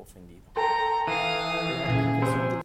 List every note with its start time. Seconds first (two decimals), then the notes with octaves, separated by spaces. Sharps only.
0.56 A4 G5 A#5 C6
1.07 E3 F5 D#6
1.86 A#2 C#3 G#4
2.22 C3 C5 E6